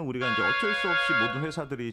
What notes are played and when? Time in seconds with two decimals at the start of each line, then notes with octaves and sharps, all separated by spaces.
0.21 B4 C#5 F5 C#6 F6